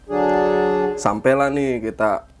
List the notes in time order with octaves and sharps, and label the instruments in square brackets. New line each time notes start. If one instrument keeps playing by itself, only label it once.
[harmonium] D3 F#3 D4 G#4